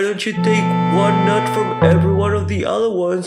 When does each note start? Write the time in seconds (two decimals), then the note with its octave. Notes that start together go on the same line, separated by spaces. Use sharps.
0.36 B2 F3 A4
1.82 F#2 E3